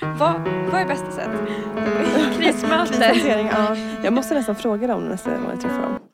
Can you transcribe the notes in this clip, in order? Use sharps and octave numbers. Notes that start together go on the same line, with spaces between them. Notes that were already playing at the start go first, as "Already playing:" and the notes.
D#3
E3
F#3
F#3
A3
G#3
A3
G#3
A3
B3
B3
A3
A3
G#3
A3
B3
B3
C#4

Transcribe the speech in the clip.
Vad, vad är bästa sätt? Krismöte. Krishantering, ja. Jag måste nästan fråga dem nästa gång jag träffar dem.